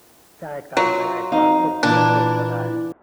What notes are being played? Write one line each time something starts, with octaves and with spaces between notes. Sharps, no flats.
F#3 F4
F2 D#4 F5
A#2 E3 D4